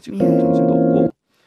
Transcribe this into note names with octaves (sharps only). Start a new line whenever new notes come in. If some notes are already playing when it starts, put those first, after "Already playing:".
E3 A#3 C4 C#4 F4